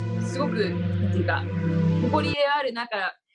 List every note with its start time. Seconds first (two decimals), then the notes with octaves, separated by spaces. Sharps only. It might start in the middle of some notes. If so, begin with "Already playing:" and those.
Already playing: A2 F3 B4
0.53 G2 F3
1.34 G2 E3 G3 B4
1.76 A4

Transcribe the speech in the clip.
すごく、なんていうか、誇りである中、